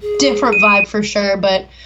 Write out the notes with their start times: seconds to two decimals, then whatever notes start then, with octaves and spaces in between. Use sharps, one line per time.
0.02 G#4
0.53 D#7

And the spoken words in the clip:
different vibe for sure but